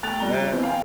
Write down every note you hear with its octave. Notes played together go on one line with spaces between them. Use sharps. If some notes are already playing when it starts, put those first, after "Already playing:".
A3 G5 F#6 A6 F7
F2 G3 A#5 G7
D4
E3 B3 C4
F5 G5 G#5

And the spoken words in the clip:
Ja.